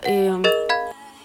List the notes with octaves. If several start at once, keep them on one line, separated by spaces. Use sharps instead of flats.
F#5
G#4 A#4 D#5 A6
F5 B5 G#6